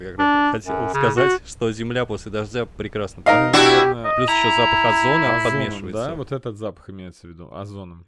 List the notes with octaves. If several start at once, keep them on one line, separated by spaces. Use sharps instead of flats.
D4
F#2
C#3
F#4
D#4 A#4 D#5 F5
D4 E4 F#4 G4
D#5
E4 A#5